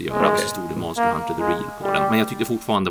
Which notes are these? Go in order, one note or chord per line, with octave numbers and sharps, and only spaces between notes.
G#3
A#3
G#3
G3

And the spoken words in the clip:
att göra. Okay. Så stod det Monster Hunter The Real på den. Men jag tyckte fortfarande